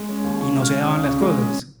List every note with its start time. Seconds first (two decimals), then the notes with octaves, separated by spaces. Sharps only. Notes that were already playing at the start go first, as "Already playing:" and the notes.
Already playing: G#3
0.09 C#4
0.24 D#2
0.40 C#3 C#6
0.56 G#3
0.62 F6
0.72 C#4
0.83 D#6
0.89 C#2
1.05 C#3 C#6
1.21 G#3
1.26 D#6
1.38 C#4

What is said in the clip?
y no se daban las cosas.